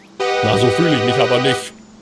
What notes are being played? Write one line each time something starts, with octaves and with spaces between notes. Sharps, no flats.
G4 B4 D#5 F#5